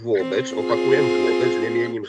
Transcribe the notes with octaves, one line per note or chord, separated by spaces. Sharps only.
C4
C4 F4 G#4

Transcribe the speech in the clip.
vôbec, opakujem, vôbec nemienim